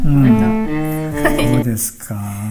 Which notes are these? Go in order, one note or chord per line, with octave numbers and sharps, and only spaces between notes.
A3
D#3
D3